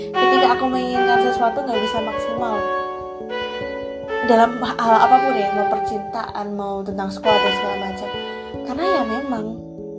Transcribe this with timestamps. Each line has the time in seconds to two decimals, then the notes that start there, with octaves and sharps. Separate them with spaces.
0.15 F#4
0.95 G4
1.73 B4
2.12 C#5
2.52 C#5
3.30 B4
4.10 A4
4.88 G4
7.25 B4
8.04 B4
8.83 C#5